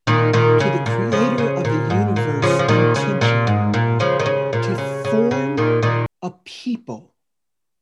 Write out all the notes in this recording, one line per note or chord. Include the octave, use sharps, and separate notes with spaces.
A#2 D#3
A#2 D#3
C#3
A#2
C#3 F3
C#3
A#2
G#2
A#2
C#3 F3
F3
A#2 D#3
C#3
A#2
G#2
A#2
C#3 F3
D#3
C#3
A#2
C#3
C#3
C#3
A#2 D#3
A#2 D#3